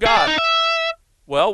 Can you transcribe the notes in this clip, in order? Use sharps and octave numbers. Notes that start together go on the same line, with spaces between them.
G#4
D5
D#4
E5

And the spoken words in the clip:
God? Well,